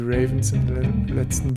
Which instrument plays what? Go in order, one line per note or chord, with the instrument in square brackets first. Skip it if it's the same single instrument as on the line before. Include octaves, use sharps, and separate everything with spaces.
[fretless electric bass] D#1 G#1 D#2 C4
G#2
D1 D2 C3 G#3
D2 A#2 G3 A3
D#1 G#1 G2 C#4
D1 B1 E2 A2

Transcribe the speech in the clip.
Ravens in der letzten